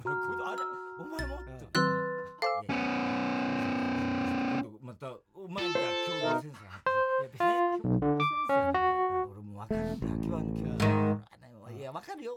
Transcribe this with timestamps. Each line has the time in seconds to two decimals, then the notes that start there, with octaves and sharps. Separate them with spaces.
0.05 F#4 A#5 F6
0.58 E6
1.19 B1 A6
1.75 D#3 F#3 C4 B4 C6 E6 F#6 A6
2.42 A4 C5 F5 G#5 D6 E6
2.69 B3 C#4
5.58 F4 A4
5.75 F4 C5
6.21 B2 D#4 A#4 E5
6.86 C5
7.40 F4
7.84 B1
8.02 D3
8.20 D6
8.49 C#4
8.74 F#4
9.71 E1 A3
10.02 A1
10.80 G#2 D#3